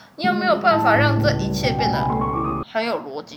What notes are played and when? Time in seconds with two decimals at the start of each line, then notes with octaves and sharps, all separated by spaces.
0.24 G#3
0.48 F3
0.70 A2 A5
0.94 A1
1.17 C#2
1.39 G3
1.64 B2 G5
1.79 G#5
1.86 C#2
1.94 B5
2.10 A3 C6
2.21 C#6
2.33 E3 D6
2.44 D#6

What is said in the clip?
你有没有办法让这一切变得很有逻辑？